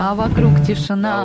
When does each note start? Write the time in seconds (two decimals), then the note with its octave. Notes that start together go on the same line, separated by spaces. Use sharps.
0.20 B2
0.25 C#3
0.31 G2
0.37 D3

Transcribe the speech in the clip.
А вокруг тишина.